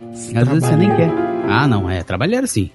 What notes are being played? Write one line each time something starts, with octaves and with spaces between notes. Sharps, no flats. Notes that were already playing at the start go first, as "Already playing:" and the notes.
Already playing: A#2
F3
A#2 G#4
G#4
G4
F3 E4
F4
C3 E4